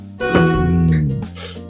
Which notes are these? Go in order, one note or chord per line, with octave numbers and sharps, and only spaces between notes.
F#4 B4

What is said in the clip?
う。うんん。